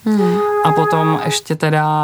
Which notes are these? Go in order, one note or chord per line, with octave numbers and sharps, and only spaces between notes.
G#4